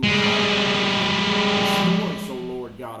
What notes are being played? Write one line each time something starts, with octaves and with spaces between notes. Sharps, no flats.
G3 G#3